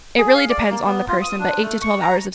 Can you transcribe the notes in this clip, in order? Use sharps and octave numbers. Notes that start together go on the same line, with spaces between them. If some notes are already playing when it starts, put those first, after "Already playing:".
G#4
F5
D5
A#3
B3
F4
D#6
D4
A3
C#6
A#5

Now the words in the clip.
it really depends on the person, but 8 to 12 hours of